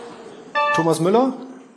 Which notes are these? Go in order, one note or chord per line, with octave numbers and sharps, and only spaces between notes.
D5 A5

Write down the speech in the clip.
Thomas Müller?